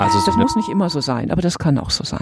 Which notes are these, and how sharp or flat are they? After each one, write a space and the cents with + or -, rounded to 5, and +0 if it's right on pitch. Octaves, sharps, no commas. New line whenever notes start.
E4 -15 A#5 +0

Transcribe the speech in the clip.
Also so das muss nicht immer so sein, aber das kann auch so sein.